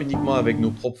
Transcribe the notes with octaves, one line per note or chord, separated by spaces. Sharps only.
G1 A#3 C#4 D4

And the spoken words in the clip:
uniquement avec nos propres